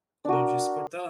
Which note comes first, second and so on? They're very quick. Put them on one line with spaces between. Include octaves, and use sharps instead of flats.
D4 F#4 A#4